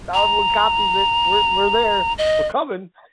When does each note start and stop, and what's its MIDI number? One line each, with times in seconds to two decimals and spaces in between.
0.14 2.13 82
2.18 2.47 75